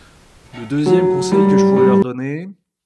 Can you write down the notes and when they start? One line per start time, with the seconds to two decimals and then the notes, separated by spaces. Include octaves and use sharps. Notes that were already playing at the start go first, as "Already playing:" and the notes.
0.86 F#3
1.32 G3
1.76 G3